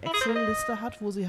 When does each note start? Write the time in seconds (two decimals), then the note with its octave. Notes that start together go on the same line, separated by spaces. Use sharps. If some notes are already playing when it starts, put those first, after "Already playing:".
0.06 E4
0.13 G#4
0.21 C5
0.28 A#3
0.35 D#5